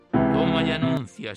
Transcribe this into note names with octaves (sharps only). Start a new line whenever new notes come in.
C#2 C3 E3
C3